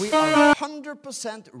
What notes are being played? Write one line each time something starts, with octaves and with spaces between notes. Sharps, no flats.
D#4
D4